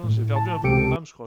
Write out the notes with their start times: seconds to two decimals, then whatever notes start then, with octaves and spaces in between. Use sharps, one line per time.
0.03 A2
0.36 A5
0.63 C#2 C3 G4 A4 C#7 D7